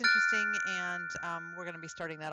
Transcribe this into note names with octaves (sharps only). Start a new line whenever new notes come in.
F6 F#6 A6 D7